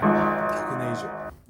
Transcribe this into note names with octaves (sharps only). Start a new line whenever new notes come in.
G#1 G#2 F3